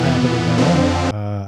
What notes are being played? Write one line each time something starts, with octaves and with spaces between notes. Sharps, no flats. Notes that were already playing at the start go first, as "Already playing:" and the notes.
Already playing: F2 E3 B3
F2 D3 F3 C4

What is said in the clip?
happening now. Uh,